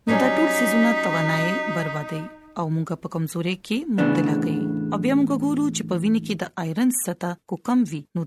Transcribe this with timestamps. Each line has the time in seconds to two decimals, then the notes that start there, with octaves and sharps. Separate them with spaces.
0.08 F#3 G3 C#4 D#4 B6
3.98 E2 A2 C#3 B3 D4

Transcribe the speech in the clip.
نو دا ټول سيزونه توانایي بربادي او موږ په کمزوري کې مبتلا کوي او بیا موږ ګورو چې په وینې کې د آیرن سطح کو کم وي نو